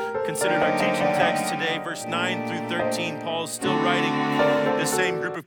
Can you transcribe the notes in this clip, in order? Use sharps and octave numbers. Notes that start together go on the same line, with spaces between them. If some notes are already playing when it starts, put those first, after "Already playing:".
Already playing: G4 A#4
A4 C5
D3 F#3 A#3 D#4 G4 A#4 D5
C5 D#5
C5 D#5
D5 F#5
F#5
D#5 G5
A#2 A3 D4 G4
C5 D#5
D3 A3 C4 F#4
A#4 D5
A4 C5
F#4 A4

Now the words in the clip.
considered our teaching text today, verse 9 through 13. Paul's still writing this same group of